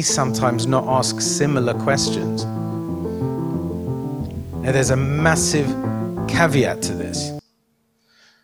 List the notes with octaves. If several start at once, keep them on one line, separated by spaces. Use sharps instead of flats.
A3
A2
E4
F3
A3
A2
E4
F3
A3
A2
A2
E3
A3
A2
A2
E3
E3
F2
A3
C3
E3
F2
A3
C3
D3
F1
F1
E2
D3
F1
F1
E2
F3
A1
C4
A2
F3
A1
C4
A2
A3
F2
D4
D3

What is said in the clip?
sometimes not ask similar questions? Now, there's a massive caveat to this.